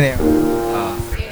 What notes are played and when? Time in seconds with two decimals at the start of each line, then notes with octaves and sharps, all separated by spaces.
0.19 D#2 A#2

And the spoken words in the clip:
nih. eh,